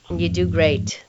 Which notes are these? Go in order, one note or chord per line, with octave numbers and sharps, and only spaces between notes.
F2 G#2